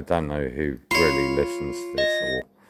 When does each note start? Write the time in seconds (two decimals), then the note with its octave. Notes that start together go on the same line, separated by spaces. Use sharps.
0.91 F4 C#5 B5 C6
1.98 D#5 A#6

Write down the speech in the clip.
don't know who really listens to this or